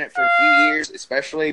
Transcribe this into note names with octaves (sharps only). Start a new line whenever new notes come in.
F5